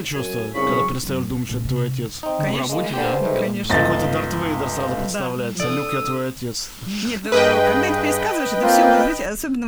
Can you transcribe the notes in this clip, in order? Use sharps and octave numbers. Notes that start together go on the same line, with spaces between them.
F#2 G#5
C2 C#3 B5 C#6
F#2
B2
A#1
C3
C4 D#4
G#3 A#3
D3 G4 A4 B4 C5
G#2 G3 A3
G1 C#2 A6
D3 D5 D#6 E6
G2 G#4 B4 D#5 G5
A#3 C4 F4